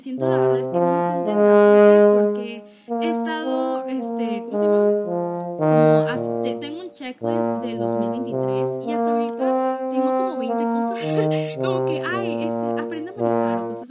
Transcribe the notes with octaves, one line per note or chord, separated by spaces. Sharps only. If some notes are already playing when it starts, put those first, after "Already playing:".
C3
F3
G#3
A#3
C4
A#3
G#3
F3
D#3
A#2
A#2
A#2
C3
A#3
C4
C4
A#3
D#3
C3
A#2
A#2